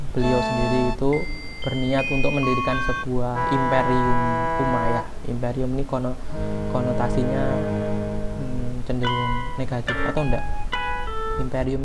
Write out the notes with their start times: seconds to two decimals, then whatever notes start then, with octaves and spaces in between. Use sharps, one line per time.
0.21 A3 A5
1.13 C7
1.62 G7
1.99 D#7
2.43 C#6
2.73 G6
3.35 E3 E4
6.31 G#2 D#3
9.05 B4 B5 C6
9.88 C#4 A4 A#4 C5 D5
10.17 G#5
10.73 B4 G#5
11.07 A4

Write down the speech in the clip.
beliau sendiri itu berniat untuk mendirikan sebuah imperium Umayyah. Imperium ini kono, konotasinya hmm, cenderung negatif atau enggak? Imperium